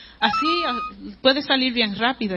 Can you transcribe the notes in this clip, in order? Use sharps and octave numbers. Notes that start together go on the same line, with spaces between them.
G#5
E6
D#6
D#6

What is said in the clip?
así ah, puede salir bien rápido.